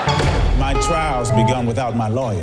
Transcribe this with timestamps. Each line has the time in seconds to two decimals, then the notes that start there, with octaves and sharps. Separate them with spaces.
0.07 F2 D3 C#6 D#7
0.75 G#4
1.30 B2 A3 E5 A5